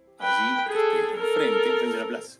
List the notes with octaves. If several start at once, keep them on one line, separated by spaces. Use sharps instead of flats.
B4 G5
G#4 A4
A4 A#4